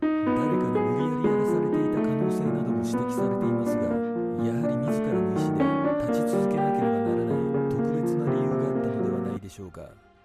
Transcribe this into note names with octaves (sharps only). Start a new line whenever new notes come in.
D#4
B3
F#3
G#4
B3
G#3
F3
D#4
A3
F#3
A#2
A#2
B3
G3
A#2
D4
A#3
F3
A#2
D4
A3
F#3
D#3
C#4
D4
A#3
G3
G4
A#3
F3
C#3
C#3
A#3
F3
C3
C3
A#3
F#3